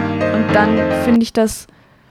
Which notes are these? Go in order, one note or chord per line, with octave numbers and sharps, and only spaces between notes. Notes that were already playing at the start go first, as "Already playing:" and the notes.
Already playing: G2 D#3 A#3
C5 D#5
F2 D#3 A3 C4
C5 D#5
D#5 G5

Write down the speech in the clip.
Und dann finde ich das